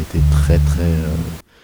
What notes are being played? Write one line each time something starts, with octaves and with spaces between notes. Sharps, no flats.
D2
D2
E2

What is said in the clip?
été très, très,